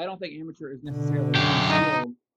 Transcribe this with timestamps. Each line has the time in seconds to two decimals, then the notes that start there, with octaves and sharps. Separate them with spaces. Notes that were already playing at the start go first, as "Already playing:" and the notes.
0.89 B2 D3
1.35 F#2 G4
1.70 D#4